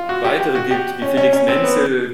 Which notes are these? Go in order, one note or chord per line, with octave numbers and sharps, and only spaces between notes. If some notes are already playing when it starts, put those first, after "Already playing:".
Already playing: F4
F#4
G4
G4
F#4
G4
C#4
C#4
C#4
C4
B3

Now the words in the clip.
weitere gibt wie Felix Menzel,